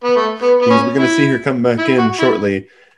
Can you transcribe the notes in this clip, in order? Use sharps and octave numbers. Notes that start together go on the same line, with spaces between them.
B3
A3
B3
B3
C#4
E4
E4
F#4
E4